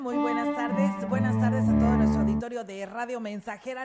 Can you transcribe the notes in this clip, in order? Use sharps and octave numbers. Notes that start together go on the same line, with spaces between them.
D4
G3
A2
D2